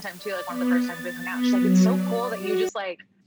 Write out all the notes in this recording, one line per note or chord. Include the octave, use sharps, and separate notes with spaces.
D5
B3
A6
B3
F#3
D5
F#4